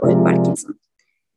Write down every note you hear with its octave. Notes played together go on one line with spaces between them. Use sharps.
C3 F3 G#3 A#4 D5